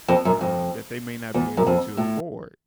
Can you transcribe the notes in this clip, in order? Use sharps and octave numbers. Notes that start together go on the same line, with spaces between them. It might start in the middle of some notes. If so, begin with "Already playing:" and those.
F2
F#2
F2
E2
F#2
F2
A2